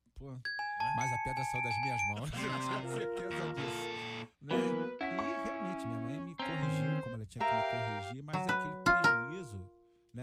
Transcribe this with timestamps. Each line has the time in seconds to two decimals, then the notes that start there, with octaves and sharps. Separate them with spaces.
0.45 G#6
0.59 G#5
0.80 A5
1.01 C#7
1.37 G#5
1.56 D7
1.71 G#5
1.83 G#5
1.99 D7
2.37 C3 G3 C4 C6
2.83 F4 A#4
3.31 D#2
3.57 A#2 A4
4.51 E3 F#3 A#3 B3 B4
5.01 C#4 E4 F#5 B6
5.19 C#6
6.39 C4 C#4 A#5
6.63 D#3 C5
7.40 G4 A#4 E5 F5 G5 A#5
8.33 F#3
8.49 B4
8.86 F4
9.04 A#4